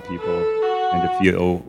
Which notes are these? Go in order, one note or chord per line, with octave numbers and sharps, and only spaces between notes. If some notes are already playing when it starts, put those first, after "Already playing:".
Already playing: B4
A4
F#4